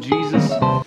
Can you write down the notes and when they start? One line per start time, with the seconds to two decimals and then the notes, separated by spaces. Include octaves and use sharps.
0.12 G#4
0.34 D#3 G3 G#3 A#3 C4 C#4
0.49 C#5 E5
0.61 D#2 C3 G3 B4 C5 A5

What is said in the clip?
Jesus,